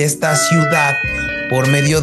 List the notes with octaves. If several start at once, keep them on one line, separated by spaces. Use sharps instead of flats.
E5 F#6
A#6 D#7 G7
F#6
A#6 D#7 G7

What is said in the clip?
esta ciudad por medio